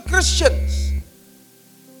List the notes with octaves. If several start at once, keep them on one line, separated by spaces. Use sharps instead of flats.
C#2